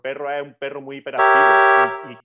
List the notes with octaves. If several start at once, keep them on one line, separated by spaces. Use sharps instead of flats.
G4 A#4 C#5 E5